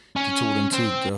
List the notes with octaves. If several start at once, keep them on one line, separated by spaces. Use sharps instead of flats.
C#4
C4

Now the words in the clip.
de tog den tid, der